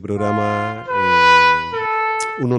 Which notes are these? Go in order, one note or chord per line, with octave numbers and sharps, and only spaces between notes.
F4
B4
A4